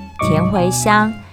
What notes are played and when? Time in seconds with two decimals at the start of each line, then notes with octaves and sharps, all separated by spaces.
0.19 C2 G#2 F#3 D#5 C#6 D6
0.55 B2 G#5